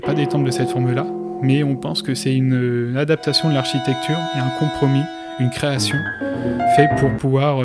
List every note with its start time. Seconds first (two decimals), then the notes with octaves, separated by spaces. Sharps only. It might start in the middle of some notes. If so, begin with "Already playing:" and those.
0.03 E3 F#3 G#3 F4 F#4 B4
3.20 E4 F#5
5.76 G#2
5.91 G#6
6.06 G6
6.21 C#4
6.33 E1
6.45 B2
6.59 F5
6.77 A#6
6.90 C2
7.03 A2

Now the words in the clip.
pas des temples de cette forme-là, mais on pense que c'est une adaptation de l'architecture et un compromis, une création, fait pour pouvoir